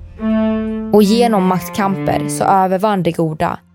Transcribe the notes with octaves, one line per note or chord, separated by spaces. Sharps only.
A3
G3
F3
D3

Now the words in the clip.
Och genom maktkamper så övervann det goda